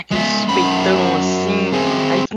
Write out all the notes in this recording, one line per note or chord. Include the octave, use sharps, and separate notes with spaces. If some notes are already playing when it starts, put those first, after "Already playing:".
G#3 E5
F#2 B5
C4 G#4